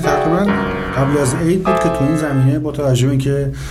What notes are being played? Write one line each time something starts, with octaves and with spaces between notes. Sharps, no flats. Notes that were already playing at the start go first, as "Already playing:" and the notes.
F#4 G#4 D5 E5 F#5 G5
G1 F#2 A#4
A4 C5 E5 G#5 D6 D#6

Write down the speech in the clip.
تقریبا قبل از عید بود که تو این زمینه با توجه به اینکه